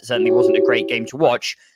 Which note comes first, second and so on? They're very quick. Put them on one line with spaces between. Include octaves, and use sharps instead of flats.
F#4 E4 C#5 G4